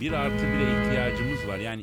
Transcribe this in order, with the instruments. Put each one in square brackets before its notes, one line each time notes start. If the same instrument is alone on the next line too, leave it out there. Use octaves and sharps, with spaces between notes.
[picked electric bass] D#1 A1 D#2 [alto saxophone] G#3 [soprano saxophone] B4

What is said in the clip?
1 artı 1'e ihtiyacımız var. Yani